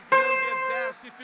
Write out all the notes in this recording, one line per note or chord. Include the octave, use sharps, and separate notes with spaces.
C5